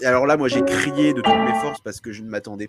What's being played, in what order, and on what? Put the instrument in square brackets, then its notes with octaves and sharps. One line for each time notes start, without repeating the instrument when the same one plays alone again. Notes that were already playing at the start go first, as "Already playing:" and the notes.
[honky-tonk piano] C#4 F#4
C5
A3 G5 D6 B6 F7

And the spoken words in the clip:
Et alors là, moi, j'ai crié de toutes mes forces parce que je ne m'attendais